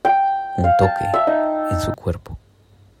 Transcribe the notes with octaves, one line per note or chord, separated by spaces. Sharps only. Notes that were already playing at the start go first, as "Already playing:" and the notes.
G5
F5
A5
E5
D#4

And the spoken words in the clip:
un toque en su cuerpo.